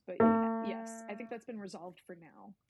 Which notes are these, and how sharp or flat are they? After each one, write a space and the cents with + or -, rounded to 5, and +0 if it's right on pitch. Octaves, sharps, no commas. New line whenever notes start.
A3 +45